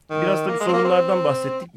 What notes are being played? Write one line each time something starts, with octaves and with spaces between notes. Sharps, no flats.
D#3
A#3
G#3
C4
A#3
C4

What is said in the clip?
Biraz da bir sorunlardan bahsettik.